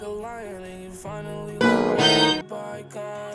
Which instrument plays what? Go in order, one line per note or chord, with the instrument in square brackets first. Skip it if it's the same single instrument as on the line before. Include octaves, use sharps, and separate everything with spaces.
[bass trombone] B1 [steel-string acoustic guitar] A#3 G#4 [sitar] B4
[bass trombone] A2 [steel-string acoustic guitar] D#3 [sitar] B3 [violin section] D#4 G6